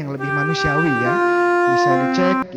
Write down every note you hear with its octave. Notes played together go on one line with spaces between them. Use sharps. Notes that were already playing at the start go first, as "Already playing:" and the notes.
G4
G4
G4
F4
C4